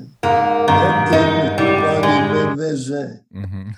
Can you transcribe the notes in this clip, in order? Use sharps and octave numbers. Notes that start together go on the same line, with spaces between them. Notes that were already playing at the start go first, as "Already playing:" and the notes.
G#2 A#3
G2 D#3
G#2 D#4
A2 G3
G#3